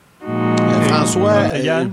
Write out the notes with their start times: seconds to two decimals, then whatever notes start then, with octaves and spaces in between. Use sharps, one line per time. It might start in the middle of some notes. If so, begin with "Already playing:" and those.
0.25 A#2 F3 G#3 D#4 F#4
1.16 G#2 D#3 A#3 D#4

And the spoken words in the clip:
François,